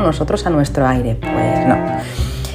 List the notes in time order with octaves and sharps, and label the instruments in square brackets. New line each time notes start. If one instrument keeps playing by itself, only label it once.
[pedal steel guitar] F3 A4 C#5 [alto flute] D#4 [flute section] E5 G5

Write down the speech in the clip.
Nosotros a nuestro aire. Pues no.